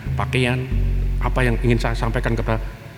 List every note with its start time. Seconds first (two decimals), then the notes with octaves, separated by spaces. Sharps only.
0.06 D#2 C3
0.71 F#1